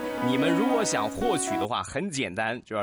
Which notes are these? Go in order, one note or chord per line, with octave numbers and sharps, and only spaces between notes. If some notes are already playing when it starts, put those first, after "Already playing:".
Already playing: B3 C#4 D#4 B4 C#5 D#5
B3 B4
D#5
C#4 C#5
D#4 D#5
F#4 F#5
E4 E5